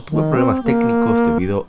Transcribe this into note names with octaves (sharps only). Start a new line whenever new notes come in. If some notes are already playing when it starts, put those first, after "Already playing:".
D#3
C4
A#3